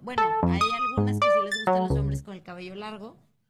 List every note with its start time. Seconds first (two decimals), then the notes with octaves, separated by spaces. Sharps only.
0.18 A4
0.43 F2
0.61 D#6
0.98 G#2
1.22 D5
1.52 A6
1.67 F#3
1.90 C#2